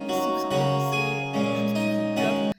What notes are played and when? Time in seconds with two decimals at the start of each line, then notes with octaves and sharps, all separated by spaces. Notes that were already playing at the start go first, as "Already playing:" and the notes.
Already playing: D#3 A#3 C#4
0.09 F#3 F#4
0.51 C#3 F#3 A#3 F#4 F#5
0.92 G#4 G#5
1.33 A#2 G#3 C#4
1.75 D#4 D#5
2.16 D#3 G#3 C#4 F#4 F#5